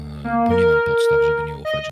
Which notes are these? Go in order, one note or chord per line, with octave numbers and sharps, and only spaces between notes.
A#3
A#4
D#5